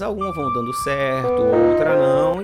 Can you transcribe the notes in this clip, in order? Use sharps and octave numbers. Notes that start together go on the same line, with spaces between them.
D6
B3
D#4 F4
C4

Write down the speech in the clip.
Algumas vão dando certo, outra não.